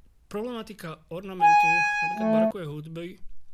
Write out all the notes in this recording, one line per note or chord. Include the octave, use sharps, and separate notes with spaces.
G#5
A3